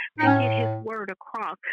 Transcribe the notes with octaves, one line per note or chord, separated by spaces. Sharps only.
A2 D#4
C#4